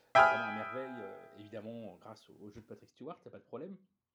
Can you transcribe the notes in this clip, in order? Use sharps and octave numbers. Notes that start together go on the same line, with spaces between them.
E5 G5 G#5 B5 D#6 F6